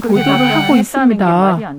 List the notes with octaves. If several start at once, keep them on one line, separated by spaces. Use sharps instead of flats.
D3 F#5 G5